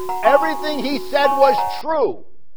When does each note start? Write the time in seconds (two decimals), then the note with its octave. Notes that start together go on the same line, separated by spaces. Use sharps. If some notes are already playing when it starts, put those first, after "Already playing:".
Already playing: F#4
0.09 F#5 A#5
0.25 C#4 G#5 C#6
0.43 A#5 D#6
0.59 F#4
0.92 F#4
1.24 C#5 G#5 C#6
1.42 D#5 G#5
1.58 C#5 F#5 A#5